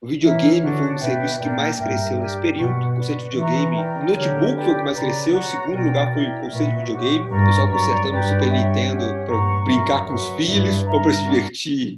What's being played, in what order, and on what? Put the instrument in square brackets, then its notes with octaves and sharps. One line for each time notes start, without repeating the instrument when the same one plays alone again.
[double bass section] E3 [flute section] E4 A#4 C#5 E5
[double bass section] D3 [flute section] D4 F#4 C#5
[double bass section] B2 [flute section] B4 E5 G5
[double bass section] A#2 [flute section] D4 A#4 D5 G5
[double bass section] G2 [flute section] A#4 E5 G5
[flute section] G4 A#4 D5 G5
[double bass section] B2 [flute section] B4 F#5 C#6
[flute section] F#4 B4 D5
[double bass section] E3 [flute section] B4 E5 A#5 C#6
[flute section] A#4 D5 G5
[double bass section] D3 [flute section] G4 A#4 C#5
[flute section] G4 B4 D5 G5
[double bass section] C#3 [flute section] B4 D5 A#5
[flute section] F#4 C#5 F#5 A#5
[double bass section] B2 [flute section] A#4 D5 G5
[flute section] E4 A#4 D5 G5
[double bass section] A#2 [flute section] F#4 B4 E5
[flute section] G4 C#5 F#5 C#6
[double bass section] G2 [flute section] A#4 D5 A#5 C#6
[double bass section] F#2 [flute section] B4 D5 A#5 C#6
[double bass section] G2 [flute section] G4 B4 D5 G5
[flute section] F#4 C#5 E5 G5
C#4 G4 C#5 F#5
[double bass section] G2 [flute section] B4 F#5 A#5 C#6
[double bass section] F#2 [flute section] A#4 E5 A#5 C#6
[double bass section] F#2 [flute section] B4 F#5 C#6
[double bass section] G2 [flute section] E4 B4 D5
[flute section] A#4 E5 A#5
D4 F#4 A#4